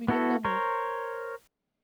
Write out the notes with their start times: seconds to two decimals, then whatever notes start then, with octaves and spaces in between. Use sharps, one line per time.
0.08 B3 E4 F#4 A4
0.45 A#4 C5 C#5